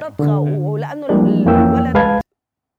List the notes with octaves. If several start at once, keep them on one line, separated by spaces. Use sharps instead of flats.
D3
E3 F3 G3 G#3 A#3 D4
F2 E3 A#3 C#4 G5 E6
C#2 G#3 B4 F5 A5 G#6